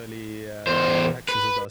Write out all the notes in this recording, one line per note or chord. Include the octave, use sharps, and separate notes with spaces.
E2 C5
B4